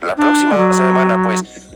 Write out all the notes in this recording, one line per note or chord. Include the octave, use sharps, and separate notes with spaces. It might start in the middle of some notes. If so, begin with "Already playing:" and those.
D4
G#3
F#3